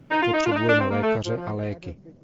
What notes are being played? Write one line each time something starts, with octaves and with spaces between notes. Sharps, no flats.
D#4
F4
D#4
F4
D4
D#4
D4
C4
A#3
A3
F3
F3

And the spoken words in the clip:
Potřebujeme lékaře a léky.